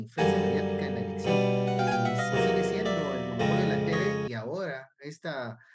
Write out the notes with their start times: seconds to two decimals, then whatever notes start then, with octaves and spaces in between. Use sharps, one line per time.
0.18 F#2 D3 G3 A#3 F#5 G#5
1.25 B2 G3 B3 D4
1.67 F#5
1.79 F5 G5
1.87 G#5
1.91 F5 G5
2.05 E5 F#5
2.18 D#5 F5
2.32 E2 C3 D#3 F#3 A#3
2.85 D5 E5
3.40 F2 C#3 F3 G#3 C4
3.93 C#5 D#5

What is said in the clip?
influencia mediática en la elección? Eh, si sigue siendo el monopolio de la TV y ahora esta,